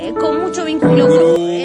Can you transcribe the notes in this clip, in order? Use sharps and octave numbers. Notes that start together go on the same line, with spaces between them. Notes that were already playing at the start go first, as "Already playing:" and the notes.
Already playing: D4 E4
A4
E3 G3 B3 D4 B4
B4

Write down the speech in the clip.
Eh, con mucho vínculo Con con- groove.